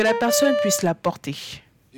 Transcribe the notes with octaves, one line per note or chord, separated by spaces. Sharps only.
A#4
D5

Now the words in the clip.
la personne puisse la porter.